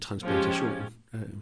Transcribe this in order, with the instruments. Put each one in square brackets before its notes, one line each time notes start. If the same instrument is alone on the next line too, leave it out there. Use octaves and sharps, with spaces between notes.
[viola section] F3 G#3 C#4 G4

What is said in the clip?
transplantation øh,